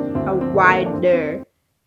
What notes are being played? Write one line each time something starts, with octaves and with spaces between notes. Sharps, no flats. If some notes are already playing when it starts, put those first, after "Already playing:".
Already playing: C3 D#3 A#3 C4 D4
D2 C4
C4
C3 D#3
A3
A#3
D4
F2 C4
C4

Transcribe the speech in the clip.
a wider